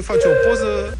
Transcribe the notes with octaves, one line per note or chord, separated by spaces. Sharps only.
A#4
C#5
C5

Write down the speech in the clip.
face o poză,